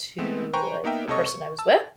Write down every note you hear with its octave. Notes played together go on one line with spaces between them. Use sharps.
G#3 A3 B3 C4
B4 C5 G5 G#5 A#5 C#6
A#3 B3 D#4 A#4 E5 G5
C#2 C3 A4 C#5 D#5 C#6
C#6
A5 E6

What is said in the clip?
to like the person I was with.